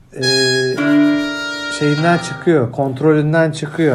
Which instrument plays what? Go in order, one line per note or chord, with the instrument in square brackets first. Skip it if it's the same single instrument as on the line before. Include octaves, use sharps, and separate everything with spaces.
[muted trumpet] G#5
[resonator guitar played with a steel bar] D3 D4 E4 [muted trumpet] A#4
[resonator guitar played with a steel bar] C3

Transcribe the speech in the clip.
e, şeyinden çıkıyor kontrolünden çıkıyor.